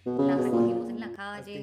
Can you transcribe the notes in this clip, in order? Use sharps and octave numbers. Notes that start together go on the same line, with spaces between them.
B2
C#3
B2
A#2